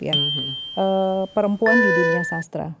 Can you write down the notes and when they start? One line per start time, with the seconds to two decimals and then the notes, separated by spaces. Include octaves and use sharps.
0.13 G7
1.66 B4 A6